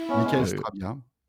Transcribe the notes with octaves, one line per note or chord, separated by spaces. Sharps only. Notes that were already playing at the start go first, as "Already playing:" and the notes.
Already playing: E4
B3 C#4
G#3 B3